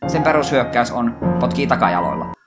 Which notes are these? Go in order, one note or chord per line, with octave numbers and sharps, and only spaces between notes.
D#2 C#3 F3 F5
G#5
F#5
F5
D#5
F#1 F2 F3
A#5
B5